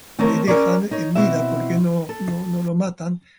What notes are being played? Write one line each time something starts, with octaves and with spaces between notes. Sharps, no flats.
D#3 A3 C4 A4 A#4 C#5
C#4 G#4 A#4 C#5 D5
D#4 C#5
B2 C4 E4 E5
A4